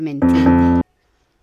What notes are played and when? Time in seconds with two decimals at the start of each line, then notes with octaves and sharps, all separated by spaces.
0.22 F2
0.46 F2